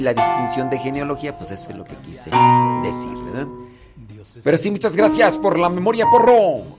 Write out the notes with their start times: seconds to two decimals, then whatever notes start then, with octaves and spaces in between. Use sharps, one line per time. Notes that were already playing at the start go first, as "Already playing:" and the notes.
0.17 F4 F#5 A5 D6
2.32 B2 G5 A5 A#5
4.99 D#4
6.03 A#5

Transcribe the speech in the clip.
la distinción de genealogía, pues eso es lo que quise decir, ¿verdad? Pero sí, muchas gracias por la memoria, porro.